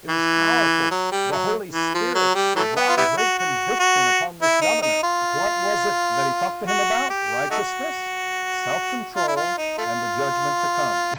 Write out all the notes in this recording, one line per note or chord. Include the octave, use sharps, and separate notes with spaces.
E3
F#3
G3
F#3
E3
F3
F#3
G3
E3 F#3 A3
B3
F4
G3 B3 E4
F#4
F#4
F#4
E4
D#4
D#4
F4
F#4
G4
A3 D#4 F#4
F4
E4
F4
D#4
A3 F4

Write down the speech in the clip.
It was powerful. The Holy Spirit brought great conviction upon this governor. What was it that he talked to him about? Righteousness, self-control, and the judgment to come.